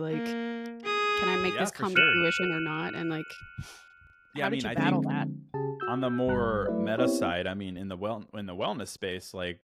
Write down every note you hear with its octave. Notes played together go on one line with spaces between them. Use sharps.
A#3
G#4 D#6
F6 F#6 C#7 D#7 E7 F#7
D3 F3 G#3 C4
C#3 G4 G#4 A5
F#4 E6 G6
G1 G3 A#5 F#6
F#3 A3 E4 B4 D5
B3 C4 E4 G4 C#5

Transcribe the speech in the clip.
Like, can I make yeah, this come sure. to fruition or not? And like, yeah, how I mean, did you battle that? On the more meta side, I mean, in the well in the wellness space, like